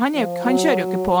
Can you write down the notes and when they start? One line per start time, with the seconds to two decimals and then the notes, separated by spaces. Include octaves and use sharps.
0.15 F3
0.44 F#3
0.73 F#3